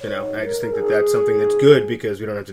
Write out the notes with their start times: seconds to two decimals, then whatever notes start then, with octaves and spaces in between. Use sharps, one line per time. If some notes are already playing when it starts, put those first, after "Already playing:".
Already playing: C#5
0.12 G#2 F#3 D#4
0.42 A#4
0.72 C#3 F#3 D#4 G#4
1.32 F#2 D#3 A#3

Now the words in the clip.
you know, I just think that that's something that's good because we don't have to